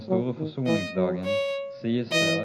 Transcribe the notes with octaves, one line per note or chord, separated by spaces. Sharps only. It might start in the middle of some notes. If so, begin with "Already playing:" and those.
F#3
D#3
E3 D#5
F#3
C#5
E3 D#5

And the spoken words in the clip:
store forsoningsdagen sies det